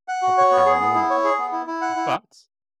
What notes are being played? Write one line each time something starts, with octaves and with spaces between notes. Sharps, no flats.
F#5
F#4
C#5
B3
G#4
B3
E4
C#5
G#4
B3
E4
E4
F#5
E4